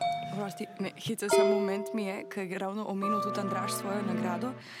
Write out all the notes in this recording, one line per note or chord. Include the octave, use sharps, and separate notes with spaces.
F5
G4 E5 A#5 F6
B2 A3 D5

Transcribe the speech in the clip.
Prosti, ne, hice samo moment mi je, ker je ravno omenil tudi Andraš svojo nagrado,